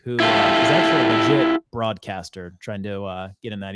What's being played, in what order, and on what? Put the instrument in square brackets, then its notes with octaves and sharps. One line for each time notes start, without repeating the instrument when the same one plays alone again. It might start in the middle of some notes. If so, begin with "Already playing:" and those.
[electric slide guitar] E4 F4 G4 A4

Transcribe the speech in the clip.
who uh, is actually a legit broadcaster trying to uh, get in that.